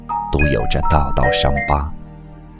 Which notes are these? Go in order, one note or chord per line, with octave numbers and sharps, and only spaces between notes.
G#5 A#5 D#6
D5 G#6 D#7
F#5
A#5 E6
B4 D5 F#5 A#6
F5 A#6 C7